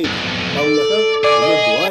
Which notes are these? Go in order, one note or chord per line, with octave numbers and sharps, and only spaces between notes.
B1 F2
A4 D5
G#4 D5
D#5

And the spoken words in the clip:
edelim. Allah'a ona dua